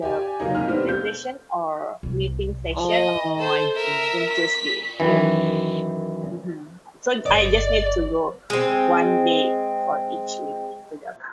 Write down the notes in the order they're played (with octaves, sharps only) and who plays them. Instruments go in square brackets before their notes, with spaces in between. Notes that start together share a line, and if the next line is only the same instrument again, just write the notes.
[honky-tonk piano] G4 D5 G#5
C#3 F#3 A#3 C#4 D#4
F2 G#2 D#4 F6
C3 A3 B3 C4 D4
A4 G6
[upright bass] C2
[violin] D#5
A4 C5
A#4 E5
B6
[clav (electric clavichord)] F#2 D#3 E3
[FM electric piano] G1 D#5 [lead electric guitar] D5
[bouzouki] G#3 C4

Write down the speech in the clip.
the presentation or meeting session Oh, I see. in Tuesday. Yeah. hmm So I just need to go one day for each week to the